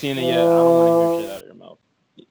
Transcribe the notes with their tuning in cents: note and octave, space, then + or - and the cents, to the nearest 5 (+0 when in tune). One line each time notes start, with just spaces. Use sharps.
E3 +35